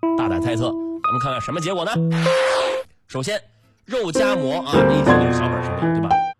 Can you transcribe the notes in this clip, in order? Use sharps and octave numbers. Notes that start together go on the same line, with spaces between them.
E4
D#6
E3
C5
C4
D2 G3 A#3 C4
F2 B2 D5 F#5 C6 G#6
E3
G5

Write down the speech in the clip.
大胆猜测，咱们看看什么结果呢？首先。肉夹馍啊，这一听就是小本生意，对吧？